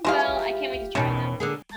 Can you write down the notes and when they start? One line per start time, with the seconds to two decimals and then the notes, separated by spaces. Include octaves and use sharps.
0.05 E3 G#3 F4 G4 F5
0.95 E2 B2 D#3 C#4
1.40 D3 A#3 G#4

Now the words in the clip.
Well, I can't wait to try that. Mm.